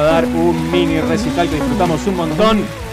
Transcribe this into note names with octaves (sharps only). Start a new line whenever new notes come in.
C#4
B3
C#4
B3
G#3
B3
C#4
C#4
B3
G#3
B3
D#3
F#3
G#3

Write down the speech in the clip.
a dar un mini recital que disfrutamos un montón.